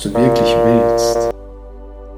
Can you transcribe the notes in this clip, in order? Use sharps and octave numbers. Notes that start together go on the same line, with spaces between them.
A#2
A#2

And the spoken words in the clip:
du wirklich willst,